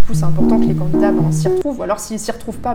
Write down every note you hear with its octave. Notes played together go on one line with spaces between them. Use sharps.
D#3
A#3 D#4 F#4
D#3
A#3 D#4 F#4
D#3
F#4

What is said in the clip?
coup c'est important que les candidats ben, s'y retrouvent, ou alors s'ils s'y retrouvent pas,